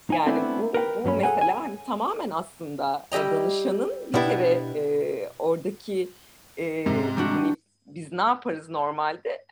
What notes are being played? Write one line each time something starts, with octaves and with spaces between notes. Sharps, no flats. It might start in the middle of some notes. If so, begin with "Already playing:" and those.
D#4 G#5
A3 B3 C4 D4 E4 A4
A#4 B4 F#5 G5
G2 F#3 C#4 B5
G#4 A4 B4 F#5 G#5 A#5
G#5
G3 E4 G4 D#5 A#5
B2 B3 D4 E4 G4 B4
G#2 C3
G3 D4 F#4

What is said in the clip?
Yani bu bu mesela hani tamamen aslında e, danışanın bir kere e, oradaki e, hani biz ne yaparız normalde?